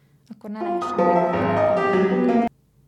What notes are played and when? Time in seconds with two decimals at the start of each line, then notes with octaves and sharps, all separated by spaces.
0.61 F4
0.82 D#6
0.98 F3
1.16 E5
1.33 G#1
1.56 D#5
1.77 G4
1.93 F#3
2.10 B3
2.29 A#3